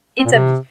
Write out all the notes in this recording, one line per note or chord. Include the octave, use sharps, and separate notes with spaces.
C4
A#2
C3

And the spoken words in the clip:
établies.